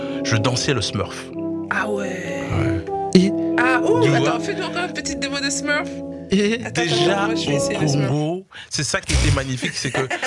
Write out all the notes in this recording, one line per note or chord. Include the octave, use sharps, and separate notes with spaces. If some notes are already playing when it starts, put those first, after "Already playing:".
Already playing: F2 C3 E3 C#4
G2 E3 E4
C4
C#4
E4
G4
G#2 E3 E4
F2 E3 C#4
G2 E3 F4
E4
C#4
C4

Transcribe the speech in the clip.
je dansais le Smurf. Ah ouais. Et, Ah, ouh, attends, vois fais-nous encore une petite démo de Smurf. et Attends, déjà, attends, moi, au. Congo, c'est ça qui était magnifique, c'est que